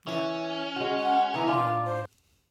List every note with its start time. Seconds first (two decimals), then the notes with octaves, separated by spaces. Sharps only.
0.07 E3 C#4
0.76 G#3 F#4
0.99 F#5
1.34 E3 B3 A#5
1.48 D4 F4 D6
1.85 C5